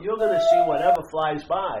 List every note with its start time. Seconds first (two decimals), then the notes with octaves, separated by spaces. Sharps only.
0.20 E5
0.49 F5
0.78 F5